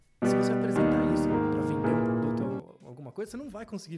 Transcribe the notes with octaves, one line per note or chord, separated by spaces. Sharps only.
B2 G3 B3 G4
D#2 D#3 G3 B3 D#4
G#2 D#3 A#3
A#2 A#3 E4 G#4 B4
G3 C#4